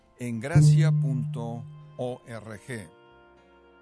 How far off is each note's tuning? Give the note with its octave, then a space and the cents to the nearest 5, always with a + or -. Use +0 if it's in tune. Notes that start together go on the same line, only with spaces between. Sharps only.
D3 +40